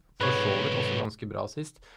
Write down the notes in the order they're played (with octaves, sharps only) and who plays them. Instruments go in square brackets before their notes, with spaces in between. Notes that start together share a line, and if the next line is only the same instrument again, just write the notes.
[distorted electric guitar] B1 G#2 [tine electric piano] B4 C#5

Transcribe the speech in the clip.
for så vidt også ganske bra sist.